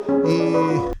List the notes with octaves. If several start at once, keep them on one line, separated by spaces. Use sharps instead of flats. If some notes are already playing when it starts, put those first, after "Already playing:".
Already playing: G#4
C#4
B4
D5
B4
F4